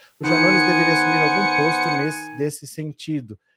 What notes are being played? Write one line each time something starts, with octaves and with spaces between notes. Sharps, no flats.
D#3 B3 C5 F#5 G#5 C#7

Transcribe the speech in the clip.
O Janones deveria assumir algum posto nesse desse sentido.